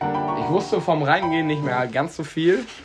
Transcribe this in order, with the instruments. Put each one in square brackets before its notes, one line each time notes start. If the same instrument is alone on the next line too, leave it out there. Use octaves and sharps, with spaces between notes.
[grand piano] D3 G3 A#3 D4 [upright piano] F#5 A#5
[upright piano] G5 B5
A#5 C#6
F#5 A#5
G5 B5
[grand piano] C#3 G3 B3 F#4